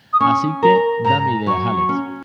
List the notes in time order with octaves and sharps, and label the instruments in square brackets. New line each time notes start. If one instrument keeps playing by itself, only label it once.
[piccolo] D#6
[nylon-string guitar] C#4 [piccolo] C#6
[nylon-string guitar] A#4 [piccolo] A#5
[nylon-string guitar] G#2 [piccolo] A#5
[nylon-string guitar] F#3 [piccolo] C#6
[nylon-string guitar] C#4